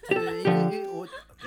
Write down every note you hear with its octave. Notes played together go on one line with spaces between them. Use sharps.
G4
A4
D3 F3 G4